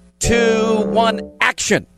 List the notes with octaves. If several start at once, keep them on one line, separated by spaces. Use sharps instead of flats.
D2 D3 G3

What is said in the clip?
two, one. Action.